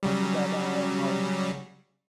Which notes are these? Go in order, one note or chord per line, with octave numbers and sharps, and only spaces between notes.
C#3 F#3 G3